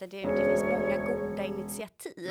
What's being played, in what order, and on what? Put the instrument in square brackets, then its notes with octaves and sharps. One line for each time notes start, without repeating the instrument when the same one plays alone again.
[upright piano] E1 [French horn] D2 [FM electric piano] C#4 G#4 [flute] C#5